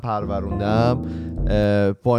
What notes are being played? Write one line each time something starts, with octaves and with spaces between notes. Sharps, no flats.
D#2 F3
G#2 F4
E2 A2 D#3
D#4
F#1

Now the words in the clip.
پروروندم. با